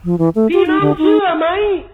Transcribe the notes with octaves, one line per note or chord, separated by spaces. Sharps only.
F3
E3
A3
G4
D#4
D3
D#4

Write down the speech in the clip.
พี่น้องเชื่อไหม